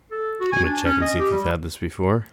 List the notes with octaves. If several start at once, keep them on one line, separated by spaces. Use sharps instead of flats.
A4
F#4
G#5
D4
C#4
D#5
G4
G3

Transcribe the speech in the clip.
Let me check and see if you've had this before.